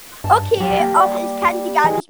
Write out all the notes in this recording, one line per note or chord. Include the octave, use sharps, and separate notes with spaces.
G2 A5
F#3 G4
A#3
G3
E3 G#3